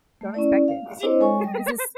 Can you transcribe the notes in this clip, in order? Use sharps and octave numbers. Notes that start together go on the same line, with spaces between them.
A3
C#4 E4 D5
F5
C4 D4 E4 C5 C#5 D#5
G#3 A4 C#5 G#5 C#6
G3